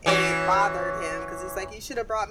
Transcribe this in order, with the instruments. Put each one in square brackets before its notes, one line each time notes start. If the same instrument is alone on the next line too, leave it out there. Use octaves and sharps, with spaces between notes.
[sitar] E3 C#4 F#4